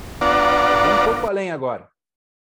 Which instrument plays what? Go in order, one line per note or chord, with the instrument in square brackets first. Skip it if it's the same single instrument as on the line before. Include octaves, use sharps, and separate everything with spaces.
[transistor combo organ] B3 D4 F4 D5 F#5 A#5